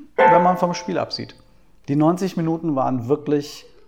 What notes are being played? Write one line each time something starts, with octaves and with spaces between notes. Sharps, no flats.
B4 C5 E5 F#5 A5